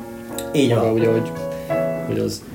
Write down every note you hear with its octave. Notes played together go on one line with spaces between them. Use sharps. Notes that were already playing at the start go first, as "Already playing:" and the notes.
Already playing: A#2 A#3 C#4
A#2 A#3 C#4
C#3 E3 B3 B4
C#5
C#3 E3 B3 C#5 E5